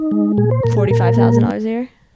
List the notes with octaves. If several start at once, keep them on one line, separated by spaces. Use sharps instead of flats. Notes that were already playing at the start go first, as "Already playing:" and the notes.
Already playing: D#4
G#3
A#2 G#4
C5
A#2 A#4
G#4
A#2 A#4
A#3